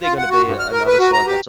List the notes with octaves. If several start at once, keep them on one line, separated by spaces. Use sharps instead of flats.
F4
F#5
F#4
G2
F6
A#4
B4
F#4
A#5
G4